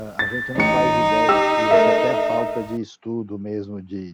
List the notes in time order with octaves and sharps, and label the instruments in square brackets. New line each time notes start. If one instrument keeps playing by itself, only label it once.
[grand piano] A6
[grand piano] A1 C#7 [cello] D#4
[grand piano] G4 E6
A3 A#4 E5